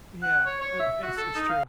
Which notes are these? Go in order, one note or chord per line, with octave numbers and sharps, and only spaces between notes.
F#5
C#5
C#5
E5
F#4
A4
D#4
F5